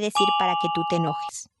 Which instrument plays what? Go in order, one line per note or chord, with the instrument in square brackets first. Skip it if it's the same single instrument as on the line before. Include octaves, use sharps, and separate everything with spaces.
[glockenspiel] G#5 D6 F7 F#7